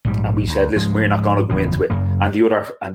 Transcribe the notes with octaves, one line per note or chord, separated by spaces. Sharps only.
A#1 G#2 G3
D2
G#2 F3 G#3
F#1 E2 A2 F3
F#2 C#3 A#3